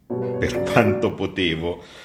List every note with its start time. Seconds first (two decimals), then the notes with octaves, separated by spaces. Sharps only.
0.10 B2 G3 C#5
0.22 B4
0.34 C#5
0.54 C#3 F#3 D5
0.70 D5
0.84 F#4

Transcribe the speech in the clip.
per quanto potevo